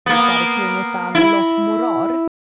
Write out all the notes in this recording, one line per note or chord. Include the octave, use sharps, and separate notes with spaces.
A#3 B3
E4